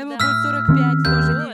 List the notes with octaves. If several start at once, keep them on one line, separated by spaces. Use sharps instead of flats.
A2 E6 F6 B6
D#3 C4 C#4
D#2 G6